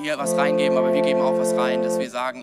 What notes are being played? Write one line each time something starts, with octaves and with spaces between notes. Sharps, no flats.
F3 A3